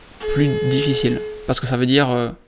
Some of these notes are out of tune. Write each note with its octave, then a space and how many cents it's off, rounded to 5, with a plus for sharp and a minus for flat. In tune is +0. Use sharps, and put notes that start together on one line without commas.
G#4 +45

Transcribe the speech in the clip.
plus difficile. Parce que ça veut dire euh,